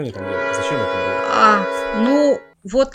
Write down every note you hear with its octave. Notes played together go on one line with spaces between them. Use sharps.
C#4 E4 G#4 A#4 B4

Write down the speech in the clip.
они там делают? Зачем они там работают? А, ну, вот,